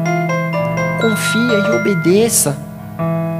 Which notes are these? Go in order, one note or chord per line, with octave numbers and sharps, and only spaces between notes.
F4 C7
C5 C7
D5 B5
C5 C7
F6
F6
D5 F6
D5
C7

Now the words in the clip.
Confia e obedeça.